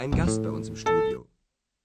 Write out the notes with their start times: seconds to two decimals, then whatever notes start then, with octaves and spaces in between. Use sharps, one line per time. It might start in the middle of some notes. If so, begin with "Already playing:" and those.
0.12 F1 B1
0.27 A2
0.86 A4